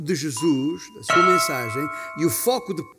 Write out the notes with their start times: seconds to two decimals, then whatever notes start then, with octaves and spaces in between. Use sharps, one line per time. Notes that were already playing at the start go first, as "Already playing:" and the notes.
0.37 B5
1.10 E5 C6 C#6 E6 F6 C#7